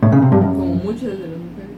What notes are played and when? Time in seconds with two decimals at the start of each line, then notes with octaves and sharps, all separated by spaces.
0.03 A2
0.12 C#3
0.22 C3
0.32 G2
0.42 F#2